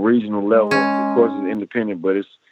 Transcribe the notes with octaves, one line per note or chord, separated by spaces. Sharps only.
G#3
C#4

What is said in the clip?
regional level. Of course, it's independent, but it's